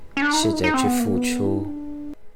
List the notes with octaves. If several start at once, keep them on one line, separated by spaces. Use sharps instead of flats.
C#4
D4
D#4
E4
D#4
D#4
C4
B3
A#3
B3
E4
D#4
D4